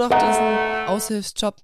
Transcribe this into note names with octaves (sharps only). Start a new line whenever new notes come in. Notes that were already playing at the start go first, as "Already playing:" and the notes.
A3 D#5 F#5 A#5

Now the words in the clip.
noch diesen Aushilfsjob,